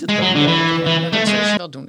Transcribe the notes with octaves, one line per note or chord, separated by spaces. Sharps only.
G#3
F#3
D3
E3
E3
A3
G#3